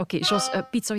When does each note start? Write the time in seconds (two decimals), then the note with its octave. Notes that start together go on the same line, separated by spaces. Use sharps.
0.23 F#4
0.28 D#5
0.33 C4